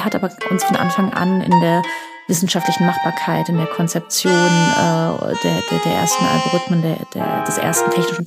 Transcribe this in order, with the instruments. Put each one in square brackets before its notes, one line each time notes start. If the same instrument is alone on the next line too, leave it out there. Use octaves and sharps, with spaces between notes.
[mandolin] F5
A3
G4
C#5
A5
A#5
E4
[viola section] G5 [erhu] A#5
[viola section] A4 D5
[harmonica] D4
A#4
G#4
C4
[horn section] G#2 C3 E4 E5 G5 G#5
F4 A#4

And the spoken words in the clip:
hat aber uns von Anfang an in der wissenschaftlichen Machbarkeit, in der Konzeption äh, der, der, der ersten Algorithmen, der, der, des ersten technischen